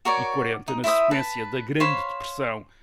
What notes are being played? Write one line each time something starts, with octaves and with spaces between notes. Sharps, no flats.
F#4 A#4 C#5 D5
D#4
E4 C5 E5 D#6
B4 A5
C5 C#5 F5 B5